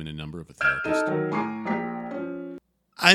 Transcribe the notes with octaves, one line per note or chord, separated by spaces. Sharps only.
E6 F6 G6 G#6 D7 E7
D#4 A4 D#7
D#3 F#3 A#4
A2 G#5 A#5 C#6 D6 C7
A#1 G4 A#5 B6
F3 C#4